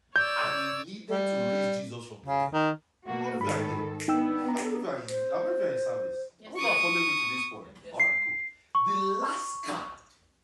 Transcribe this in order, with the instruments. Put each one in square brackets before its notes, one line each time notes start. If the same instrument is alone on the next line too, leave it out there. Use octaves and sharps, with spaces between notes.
[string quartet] C#5 D5 E6 [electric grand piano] G6
[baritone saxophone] G3
C#3
D#3
[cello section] B2 A#3 F#4
[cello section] G#2 D#3 A4 [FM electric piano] B5
[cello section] B3 D4 [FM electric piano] D#4 G5 E6
[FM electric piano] A#5
[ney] C5
[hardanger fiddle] C#6 D#6
[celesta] C7
C#6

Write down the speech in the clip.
And he needed to raise Jesus from the dead. How many of you are here? Many of you are in, many you are in service? Yes, of you following me to this point? Yes, Alright, cool. The last card